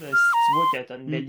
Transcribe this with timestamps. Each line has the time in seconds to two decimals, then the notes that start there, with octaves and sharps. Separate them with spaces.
0.13 F6
0.33 A#5
0.53 C6